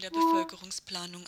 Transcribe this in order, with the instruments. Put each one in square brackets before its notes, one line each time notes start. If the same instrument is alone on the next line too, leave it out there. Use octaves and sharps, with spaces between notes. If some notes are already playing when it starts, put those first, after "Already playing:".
[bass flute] E4